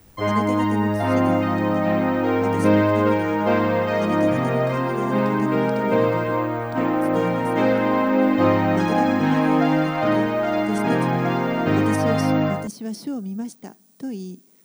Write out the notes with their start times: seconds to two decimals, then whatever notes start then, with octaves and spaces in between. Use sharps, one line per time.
0.17 G#2 G#3 D#4 C6
0.58 A#5
0.99 G#2 F3 C4 D#4 F5
1.41 D#5
1.82 G#2 F3 C4 D#4
2.23 A#4
2.63 G#2 G#3 D#4 C5
3.05 A#4
3.45 G#2 F3 A#3 D#4 C5
3.87 D#5
4.27 C3 F3 A#3
4.69 C5
5.09 C3 G#3 D#4 C5
5.51 A#4
5.91 A#2 A#3 D#4 C5
6.74 A#2 F3 C4 D#4
7.14 A#4
7.56 A#2 G#3 C4 D#4 C5
8.37 G#2 F3 C4 D#4 D#5
8.79 G#5
9.19 D#3 C4 D#4 G#5
9.61 F5
10.01 A#2 G#3 D#4 D#5
10.43 F5
10.83 C3 F3 A#3 D#4 G#5
11.24 F5
11.65 G#2 D#3 C4 D#4 D#5
12.06 F5